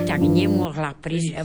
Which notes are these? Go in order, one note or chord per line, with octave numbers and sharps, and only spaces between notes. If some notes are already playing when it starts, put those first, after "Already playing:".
Already playing: G2 F3 D5
G2 F3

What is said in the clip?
tak nemohla prísť.